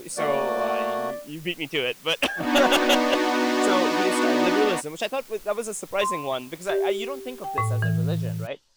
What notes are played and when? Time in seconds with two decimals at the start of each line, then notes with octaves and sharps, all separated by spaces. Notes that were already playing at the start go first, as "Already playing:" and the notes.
0.17 A3 A#3 F#4 D5
2.35 B3 D4 D#4 F#4
6.01 C6
6.70 G4
7.44 G5
7.58 A2
7.82 E3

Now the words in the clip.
right? so uh, you you beat me to it, but so he'll start liberalism, which I thought was, that was a surprising one because I, I you don't think of this as a religion, right?